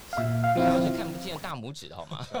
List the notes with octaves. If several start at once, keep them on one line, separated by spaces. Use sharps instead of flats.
F5
A#2 E5
F5
F3 C4 E4 F5